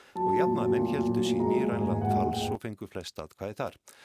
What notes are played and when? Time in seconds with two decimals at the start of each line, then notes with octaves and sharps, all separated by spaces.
0.15 F#3 A5
0.30 F#3
0.46 A#2
0.61 F#3
0.77 A#2
0.93 A#2
1.09 F#3
1.25 A#2
1.39 G#3 A#5
1.55 G#3
1.72 G#2
1.81 G#5
1.86 G#2
2.01 G#2 F#5
2.18 G#2
2.33 G#3 G5